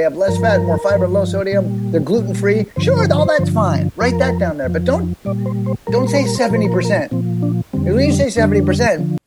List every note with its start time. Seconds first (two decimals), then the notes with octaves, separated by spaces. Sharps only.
0.28 G2 F3 A#4
0.90 G2 F3
1.52 A#2 G3
2.14 A#2 G3
2.76 G2 D3 F3 C5
2.97 C5
3.18 C5
3.39 G2 D3 F3
4.01 F2 F3 A#4
4.64 F2 F3
5.25 A#2 G3 D5
5.46 C5
5.66 C5
5.87 A#2 G3 A#4
5.98 C5
6.07 A#4
6.16 C5
6.26 A#4
6.35 C5
6.46 A#2 F3 A#4
6.55 C5
6.65 A#4
6.74 C5
6.85 A#4
7.11 A#2 F3 C4
7.43 D4
7.73 F2 D3 G3 C4
8.05 D4
8.37 F2 D3 G3 D4
8.98 D3 F3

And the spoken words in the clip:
have less fat, more fiber, low sodium. They're gluten free. Sure, all that's fine. Write that down there, but don't don't say seventy percent. When you say seventy percent,